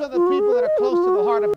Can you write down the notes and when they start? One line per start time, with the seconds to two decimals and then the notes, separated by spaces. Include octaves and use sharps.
0.14 F4
0.27 F#4
0.39 G#4
0.52 B4
0.66 D#5
0.78 G#4
0.90 F4
1.04 F#4
1.16 G#4